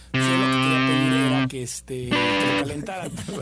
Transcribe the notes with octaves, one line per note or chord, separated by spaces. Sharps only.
C3
D4 B4